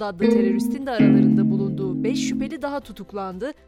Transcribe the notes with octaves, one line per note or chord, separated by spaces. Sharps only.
A3 B3 A#4
D3 A3 C4 D#4